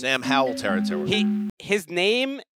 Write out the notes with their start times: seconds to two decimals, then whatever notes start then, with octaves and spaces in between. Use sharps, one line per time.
0.24 C4
0.47 C#5
0.69 G#3
0.91 F#4
1.13 G#3